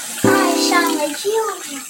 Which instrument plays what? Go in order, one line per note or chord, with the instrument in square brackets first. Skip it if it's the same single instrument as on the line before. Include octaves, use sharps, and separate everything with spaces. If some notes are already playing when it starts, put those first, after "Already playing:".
[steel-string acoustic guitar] B3 C4 D4 E4 G4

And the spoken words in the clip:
爱上了幼儿